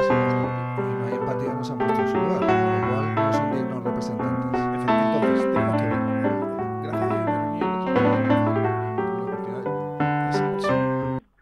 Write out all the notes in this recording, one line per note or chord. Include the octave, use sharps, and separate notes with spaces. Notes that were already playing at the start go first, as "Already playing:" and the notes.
Already playing: G3 C5
B2
B2
G3
B2 B4
A4
B4
B2 A4
A3 G4
A4
G4
F#3
E4
A2 F#4
A2
A3 E4
D4
F#3 C4
A3 B3
B2 C4
B2 F#4
A3 E4
G3 C4
C4
A2 E4
D4
A2 C4
C4
G3 D4
E4
A2 F#4
A2 E4
F#4
E4
A3 D4
F#3
C4
A2 B3
D4
C4
C4
A2 D4
E4
G4
A3 F#4
F#3 G4
G4
G3 A4
D3 B4
D3
G3
D5
C3 C5
C3